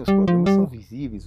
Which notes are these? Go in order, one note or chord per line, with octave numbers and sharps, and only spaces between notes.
G3
F3
G3